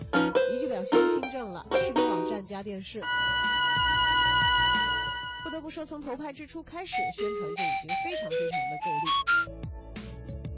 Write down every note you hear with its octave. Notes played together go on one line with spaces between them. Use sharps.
F3 C#4 D#4 B4
B4 C5
D#4 F4 A4 A#4
G5
F#4 G4 C5 G5
D#4 F#4 G4 B4
B5 F#6
F#5
G#4
G5
G5
D#5
B4
F#5
A5
C#6
F6